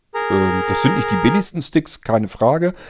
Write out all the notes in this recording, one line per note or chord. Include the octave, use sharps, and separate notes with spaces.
G#4 A#4 A#5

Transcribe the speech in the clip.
Ähm, das sind nicht die billigsten Sticks, keine Frage,